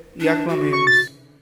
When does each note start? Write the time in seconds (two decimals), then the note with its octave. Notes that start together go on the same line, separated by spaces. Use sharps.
0.21 D4
0.49 F#4
0.73 C#6
0.87 A6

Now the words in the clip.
e aclamemos: